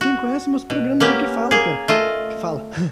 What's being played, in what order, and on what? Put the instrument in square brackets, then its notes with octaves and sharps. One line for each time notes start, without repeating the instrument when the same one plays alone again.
[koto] F#4
B2
A#3 B3 C#4 G4
A#3 G#4
A3 F4 D#5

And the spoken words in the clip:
Quem conhece meus programas aqui fala, cara que fala.